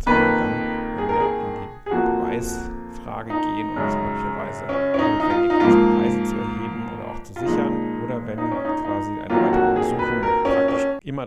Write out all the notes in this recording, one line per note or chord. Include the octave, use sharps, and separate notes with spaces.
F2 D#3 A#3 B4
G#4
A#4
G#4
G#4
F2 F3 A#3 F#4
D#4
F#2 C#3 G#3
C#4
C#4
D#4
D#4
F4
D#4
G#2 F3 A#3 F4
F4
A#2 F3 G#3 D#4
D#4
C#4
D#4
D#4
F2 D#3 F#3 A#3 F4
F#4
G#4
B4
A#4
C#4
C#4